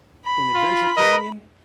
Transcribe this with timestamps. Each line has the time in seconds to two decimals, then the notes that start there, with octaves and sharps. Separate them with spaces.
0.24 B5
0.55 F4
0.97 A#4 B4 D#5